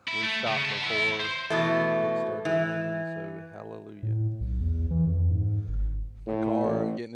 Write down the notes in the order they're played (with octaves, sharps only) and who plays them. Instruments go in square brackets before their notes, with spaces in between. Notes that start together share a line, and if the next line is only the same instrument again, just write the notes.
[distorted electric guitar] E4
A3
C#3
F#5 A5
B3 E4
C5
[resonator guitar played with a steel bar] B2 E3 A3
E3
[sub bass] A2
B1
E2
E3
F2
G#2
G1
[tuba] A2
A1